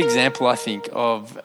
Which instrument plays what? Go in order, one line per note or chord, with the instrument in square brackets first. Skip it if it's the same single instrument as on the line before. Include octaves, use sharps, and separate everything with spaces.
[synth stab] A#4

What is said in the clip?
example, I think, of